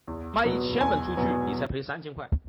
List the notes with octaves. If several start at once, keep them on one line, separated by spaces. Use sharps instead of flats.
E2
B2 F#3 B3
E2 G#5
B2 F#3 B3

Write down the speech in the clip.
卖一千本出去，你才赔三千块。